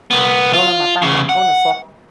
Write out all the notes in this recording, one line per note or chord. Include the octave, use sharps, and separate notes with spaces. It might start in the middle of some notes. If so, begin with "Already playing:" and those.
C2 B3
F4
E2 C#3
F#5